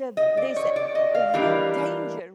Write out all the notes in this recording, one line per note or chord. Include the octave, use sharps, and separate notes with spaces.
D#5
D5
C#5
D5
D#5
F5
E3 G3 A#3 D4